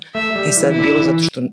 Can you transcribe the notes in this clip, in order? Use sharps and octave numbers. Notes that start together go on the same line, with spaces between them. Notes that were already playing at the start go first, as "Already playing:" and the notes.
A3 E5
G3
E3
E4
D3
E3